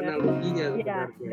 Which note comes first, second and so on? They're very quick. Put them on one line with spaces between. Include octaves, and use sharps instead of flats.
C4 C#3 F#3 D#4